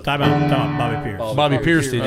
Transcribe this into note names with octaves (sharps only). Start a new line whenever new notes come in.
E2 D3